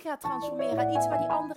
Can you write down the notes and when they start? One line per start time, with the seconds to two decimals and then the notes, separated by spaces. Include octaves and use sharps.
0.24 E3 A5 C#6
0.42 D5
0.48 E4
0.59 C#5 E5
0.71 A2
0.77 D5 F#5
0.95 B3 E5 G#5
1.12 E5 G#5
1.18 E3
1.30 G#5 B5